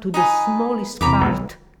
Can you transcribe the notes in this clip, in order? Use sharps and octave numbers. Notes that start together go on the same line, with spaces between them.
D#4 B4 G#5
E2 C3 A#5 B5 D6
B1 G#3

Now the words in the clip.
to the smallest part